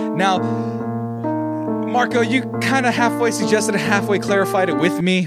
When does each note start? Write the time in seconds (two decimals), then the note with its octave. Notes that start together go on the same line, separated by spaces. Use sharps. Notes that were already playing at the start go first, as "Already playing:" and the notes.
Already playing: A3 D#4
0.37 A#2
0.80 A#2
1.24 D#4
1.68 A3
2.10 A#2
2.54 A#2
2.97 D4
3.41 A3
3.85 A#2
4.28 G4
4.71 D4